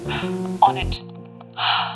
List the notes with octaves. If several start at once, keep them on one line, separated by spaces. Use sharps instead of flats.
D2
F#3
C3
F1